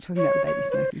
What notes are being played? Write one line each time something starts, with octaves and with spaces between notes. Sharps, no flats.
C#5
C#5
B4
C5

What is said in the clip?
talking about the baby smoking